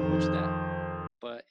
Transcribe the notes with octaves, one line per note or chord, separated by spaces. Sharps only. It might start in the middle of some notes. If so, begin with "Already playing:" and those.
Already playing: F2 D#3 C5